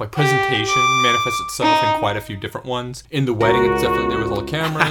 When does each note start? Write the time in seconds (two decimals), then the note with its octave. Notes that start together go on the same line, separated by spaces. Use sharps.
0.16 G4
0.69 D6
1.62 D#4
3.41 C#2 F#4 A#4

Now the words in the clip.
Like presentation manifests itself in quite a few different ones. In the wedding, it's definitely there with all the cameras.